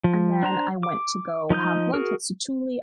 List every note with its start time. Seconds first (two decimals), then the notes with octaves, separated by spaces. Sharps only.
0.04 F3
0.43 D4 C5 A#5
0.83 D6
1.50 F3 D#4 D#5 G6
1.94 F#4 G#4 A#4